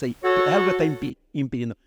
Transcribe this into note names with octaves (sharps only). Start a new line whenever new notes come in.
F#4 A4 C#5